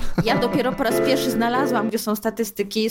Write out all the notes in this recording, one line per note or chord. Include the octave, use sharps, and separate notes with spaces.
E3 G3 D4
C#3 F3 A3 E4
C#3 F3 A3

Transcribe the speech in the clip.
Ja dopiero po raz pierwszy znalazłam, gdzie są statystyki.